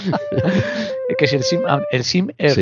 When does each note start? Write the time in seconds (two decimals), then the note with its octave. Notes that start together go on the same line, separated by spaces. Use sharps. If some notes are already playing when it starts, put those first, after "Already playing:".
0.12 D5
0.37 C5
0.63 D5
0.89 C5
1.05 B4
1.15 C5
1.41 C5
1.67 D5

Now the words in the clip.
que si el Sim, ah, el Sim